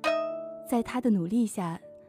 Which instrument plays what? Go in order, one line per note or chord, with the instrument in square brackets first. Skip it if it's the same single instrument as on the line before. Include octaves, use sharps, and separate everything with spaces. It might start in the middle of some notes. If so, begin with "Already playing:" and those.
[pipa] D#4 D#5 E5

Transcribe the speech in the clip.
在他的努力下，